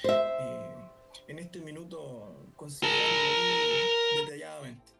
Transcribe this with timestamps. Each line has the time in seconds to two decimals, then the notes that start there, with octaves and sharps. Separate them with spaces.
0.04 C5 E5
2.83 A#4 A5